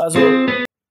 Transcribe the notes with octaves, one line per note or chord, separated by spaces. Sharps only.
C4 F4 G#4 C5
B3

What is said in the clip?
Also